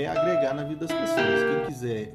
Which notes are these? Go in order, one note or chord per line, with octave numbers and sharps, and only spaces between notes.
E5
E4
A#3 G4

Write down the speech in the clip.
é, agregar na vida das pessoas. Quem quiser